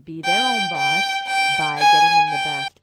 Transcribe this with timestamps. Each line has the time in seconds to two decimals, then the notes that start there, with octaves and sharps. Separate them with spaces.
0.25 G5
0.76 G5
1.27 G5
1.78 G#5
2.29 G5